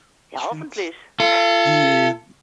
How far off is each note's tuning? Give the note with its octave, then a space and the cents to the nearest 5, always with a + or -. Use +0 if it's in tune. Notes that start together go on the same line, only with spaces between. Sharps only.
F4 -35 A4 +15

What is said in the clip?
ja, hoffentlich. Die,